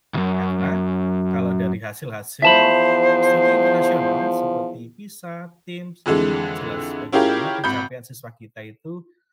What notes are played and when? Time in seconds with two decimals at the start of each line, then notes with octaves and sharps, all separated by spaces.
0.14 C#2 F#2
2.42 E2 F3 C5 E5 A5 B5
6.06 F2 D3 E3 G#3
7.12 C#4 E4 F4 G4 G#4 A#4
7.64 G#1 B5 G6